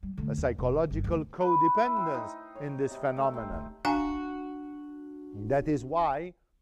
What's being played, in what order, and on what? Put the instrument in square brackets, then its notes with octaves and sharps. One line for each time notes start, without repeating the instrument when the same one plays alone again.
[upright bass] G3
D3 A3
D#2
E1
G1 F#2
D2 D3
[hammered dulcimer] B4
E4
C4
D#4
C#5
C3
A3
C4
[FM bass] D4 [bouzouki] F#4 [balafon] F5 G#5 A#5